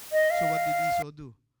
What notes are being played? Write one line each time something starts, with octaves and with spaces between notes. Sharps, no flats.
D#5
F5